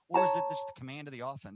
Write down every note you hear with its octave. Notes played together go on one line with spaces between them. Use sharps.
C#5 A5 A#5